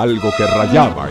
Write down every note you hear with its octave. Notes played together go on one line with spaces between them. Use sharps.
E5 D#6
B3